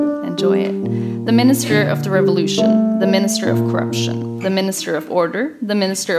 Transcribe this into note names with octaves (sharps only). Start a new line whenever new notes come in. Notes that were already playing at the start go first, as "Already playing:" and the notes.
Already playing: D4
G3
A#2
A#2
D3
G3
A3
A3
A#2
A#2